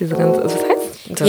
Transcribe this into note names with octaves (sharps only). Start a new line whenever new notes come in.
B2 A3 F#4 C5
D#4 E4 F#4 G#4 A#4 D5